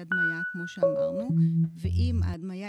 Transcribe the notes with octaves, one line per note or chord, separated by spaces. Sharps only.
F#6
C#5
E3
F2